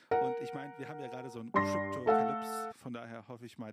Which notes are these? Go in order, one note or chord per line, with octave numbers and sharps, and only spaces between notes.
A#4 F#5
G2 D4 C6 A#6
A3 A4 F5 F#5